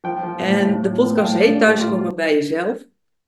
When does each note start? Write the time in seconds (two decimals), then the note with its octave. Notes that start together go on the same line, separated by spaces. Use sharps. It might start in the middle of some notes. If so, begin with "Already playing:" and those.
0.04 F3 G5
0.23 F3
0.44 A2
0.63 A2
0.83 A2
1.02 F3
1.17 G5
1.22 A2 F5
1.42 A2 D5
1.61 A2 G4
1.81 A2 F4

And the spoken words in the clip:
En de podcast heet Thuiskomen bij Jezelf.